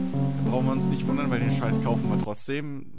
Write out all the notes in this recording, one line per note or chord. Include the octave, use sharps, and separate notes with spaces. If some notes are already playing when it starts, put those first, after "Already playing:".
Already playing: F#3 C4
C#3
A3
F#3
C4
C#3
A3
F#3